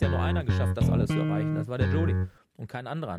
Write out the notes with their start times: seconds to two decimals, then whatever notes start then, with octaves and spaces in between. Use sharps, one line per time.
0.02 F2
0.49 F#2
0.81 E1
1.09 D#3
1.81 F#2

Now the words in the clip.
ja nur einer geschafft, das alles zu erreichen. Das war der Jody und kein anderer.